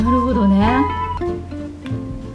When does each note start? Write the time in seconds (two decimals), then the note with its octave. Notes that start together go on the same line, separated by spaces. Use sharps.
0.06 C6
0.34 B5
0.61 B5